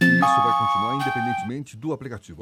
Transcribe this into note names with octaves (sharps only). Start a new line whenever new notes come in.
F3 C4 A6
F5 G#5 C#6 D#6
G5